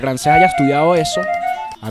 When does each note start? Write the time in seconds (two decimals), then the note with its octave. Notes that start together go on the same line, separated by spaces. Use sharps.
0.24 F#5
0.53 F5
1.12 D#5
1.27 F5
1.42 F#5
1.57 A5